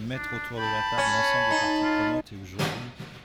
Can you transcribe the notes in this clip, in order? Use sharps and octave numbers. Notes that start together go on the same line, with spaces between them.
D4
G5 A5 B5
C#4 G#5
D#4
F4